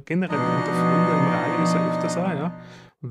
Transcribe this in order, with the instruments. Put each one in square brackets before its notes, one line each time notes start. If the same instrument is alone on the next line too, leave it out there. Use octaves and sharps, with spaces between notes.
[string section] B2 F3 [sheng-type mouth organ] D4 D#4 D#5